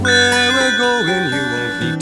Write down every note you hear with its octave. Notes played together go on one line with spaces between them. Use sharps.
F#6 G6 A6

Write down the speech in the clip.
Where we're going, you won't need